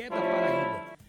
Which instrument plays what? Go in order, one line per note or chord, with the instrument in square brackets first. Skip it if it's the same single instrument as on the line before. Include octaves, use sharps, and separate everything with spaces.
[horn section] F3 G3 A3 C#4 E4